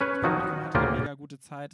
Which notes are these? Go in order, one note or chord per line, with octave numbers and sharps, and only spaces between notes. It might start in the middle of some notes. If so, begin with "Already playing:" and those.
C#4 B4 C#5
D#3 F3 F#3 D#4 F#4
D2 C#3 A#3 C#4 F4 G5